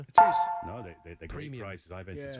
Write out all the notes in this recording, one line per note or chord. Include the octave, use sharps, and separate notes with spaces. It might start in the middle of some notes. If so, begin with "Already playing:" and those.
F5 A5